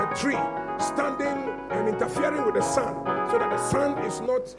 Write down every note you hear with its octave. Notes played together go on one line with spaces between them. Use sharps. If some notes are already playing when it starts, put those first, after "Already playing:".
Already playing: D#3 G#3 B3 D#4 D#5
C#5
E3 A#3 C#4 C#5
F#4
G#4
E3 G#3 D#4 G#4
D#5
F#3 C#4 E4 B4
C#5
B4
B4
B2 F#3 C#4 A#4
F#4
F#3 B3 E4 F#4
G#4
C#3 E3 A#3
F#3 B3 E4 G#4
G#4
G#4
A#4
G#4
B2 G#3 C#4 F#4
G#4
D#3 F#3 B3 A#4